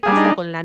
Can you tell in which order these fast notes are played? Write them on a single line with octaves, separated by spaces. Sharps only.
G#4 G3 D4 D#4